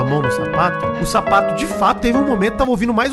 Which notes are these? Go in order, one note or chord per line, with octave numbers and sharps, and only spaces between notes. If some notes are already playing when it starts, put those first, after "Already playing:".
Already playing: G#3 C#5
B4
D#3
C#5
A#3 C#5
G3 E5
G#3 D#5
G#3 C#5